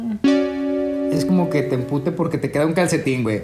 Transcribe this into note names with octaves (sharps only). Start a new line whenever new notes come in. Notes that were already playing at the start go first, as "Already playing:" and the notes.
C#4 F#4 D5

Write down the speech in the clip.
Es como que te empute porque te queda un calcetín, güey.